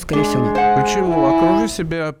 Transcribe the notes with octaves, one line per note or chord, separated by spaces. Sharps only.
G#3 D4
C5 F#5
E4 G#5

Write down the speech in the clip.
скорее всего, нет. Почему? Окружи себя